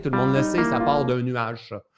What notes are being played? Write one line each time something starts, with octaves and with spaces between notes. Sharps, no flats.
G3 F4
D#4
A#3 E4
F4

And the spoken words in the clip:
Tout le monde le sait, ça part d'un nuage.